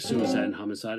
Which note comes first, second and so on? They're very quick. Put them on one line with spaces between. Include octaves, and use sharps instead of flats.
G3 A#3 D#4 F#3 C4